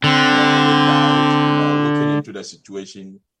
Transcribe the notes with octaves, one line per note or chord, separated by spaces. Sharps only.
D3 C4